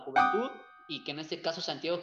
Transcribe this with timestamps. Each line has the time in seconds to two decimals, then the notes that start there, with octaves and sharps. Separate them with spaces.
0.16 F#5 G5 D6 D#6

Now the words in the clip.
juventud y que en este caso Santiago